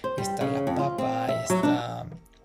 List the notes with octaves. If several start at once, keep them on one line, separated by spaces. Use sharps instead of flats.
C5
G3
C#3
F2
F4
C4
E5
F#3
D4